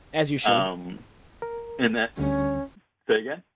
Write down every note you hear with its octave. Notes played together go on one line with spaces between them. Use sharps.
A#4
D2 D3 G3 C#4